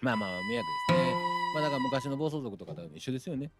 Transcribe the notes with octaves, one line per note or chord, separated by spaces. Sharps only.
B5
F3